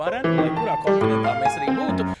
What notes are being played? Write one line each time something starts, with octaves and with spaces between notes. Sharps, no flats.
C5
E3
D#3
A5
G3
A2
F5
G#5
C4
F#2